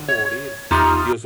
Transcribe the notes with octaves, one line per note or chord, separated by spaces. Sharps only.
C#5
E2 D#4 F4 G4 D#6 F6